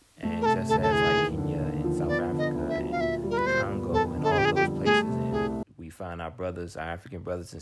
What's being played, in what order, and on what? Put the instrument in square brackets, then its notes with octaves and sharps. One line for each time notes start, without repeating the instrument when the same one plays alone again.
[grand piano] A3
[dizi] A#4
[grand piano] C3 [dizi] A4
[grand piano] D2 [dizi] A4
[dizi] A4
[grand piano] E3 [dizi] G#4
[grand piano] D#2
D3
D#2
F3
[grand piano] B3 [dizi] D5
[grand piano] D3
[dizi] D#5
[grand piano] D2
[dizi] E5
[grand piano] F#3
[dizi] F5
[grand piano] A#2 [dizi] E5
[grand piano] G3
[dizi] A#4
B4
[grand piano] A#2 [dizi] C5
[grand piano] B3
[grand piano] F2 [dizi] A4
[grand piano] D3
[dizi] A4
G#4
[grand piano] F2 [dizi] G4
[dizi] G#4
G4
[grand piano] G3
[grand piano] A3 [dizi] G#4
[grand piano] C3
[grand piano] C2 [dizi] G#4